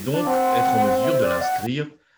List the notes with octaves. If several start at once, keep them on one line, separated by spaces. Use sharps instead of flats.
D4
C4 F#5
E5
D5
F#5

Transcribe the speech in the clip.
donc être en mesure de l'inscrire